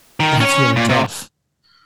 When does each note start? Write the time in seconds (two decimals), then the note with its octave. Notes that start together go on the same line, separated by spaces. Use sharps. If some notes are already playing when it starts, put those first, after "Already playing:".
0.20 D#3
0.40 C#4 C#5
0.76 A#2
0.89 C3